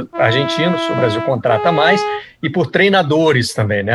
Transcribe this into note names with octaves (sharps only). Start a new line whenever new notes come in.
E4
G#4